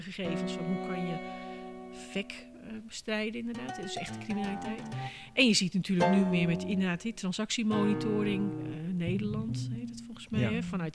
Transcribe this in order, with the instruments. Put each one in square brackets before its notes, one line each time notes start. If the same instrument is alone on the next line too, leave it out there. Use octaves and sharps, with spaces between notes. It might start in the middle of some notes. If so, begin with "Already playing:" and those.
[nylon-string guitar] F#3 [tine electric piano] B3 D5 E5 [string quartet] F#4
[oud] A#3
F#4
F#4
F5
A2
G3
F2
A3
D2
C3
[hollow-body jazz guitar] F#2 C5 D#5 F5 A5
[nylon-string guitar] B2 D#3
[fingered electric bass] A#2 C#3 F#3 G3
A1 D3 G#3
B2 C4
A#3
F#1 G3 A#3
F3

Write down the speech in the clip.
gegevens van hoe kan je VEC uh, bestrijden, inderdaad. Dus echte criminaliteit. En je ziet natuurlijk nu meer met inderdaad die transactiemonitoring. Uh, Nederland heet het volgens mij, hè, vanuit